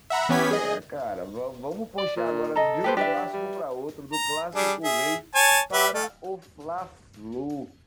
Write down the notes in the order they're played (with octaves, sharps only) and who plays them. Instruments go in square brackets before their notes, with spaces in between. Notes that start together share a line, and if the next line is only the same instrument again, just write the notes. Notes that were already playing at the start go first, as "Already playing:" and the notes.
[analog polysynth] E5 F#5 A#5 B5
E3 B3 C#4 G4 G#6 B6
G#4 D#5
[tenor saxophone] D5
A#2
[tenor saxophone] A4 [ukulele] D#5 A#5
[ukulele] G4 B4 C5
[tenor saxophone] D4 [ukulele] G4 B4 E5
[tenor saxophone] G3
[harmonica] A#5
G3 D4 G#4
G#4 E5
C#5 G#5 A5
G4 B4 E5
A3